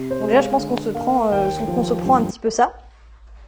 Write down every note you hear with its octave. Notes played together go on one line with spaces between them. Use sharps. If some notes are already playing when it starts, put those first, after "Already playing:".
Already playing: C3
C5
G#3
F5
D3
A#3 F5
D#2 G5
F3
G2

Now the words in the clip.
Donc déjà, je pense qu'on se prend, qu'on se prend un petit peu ça.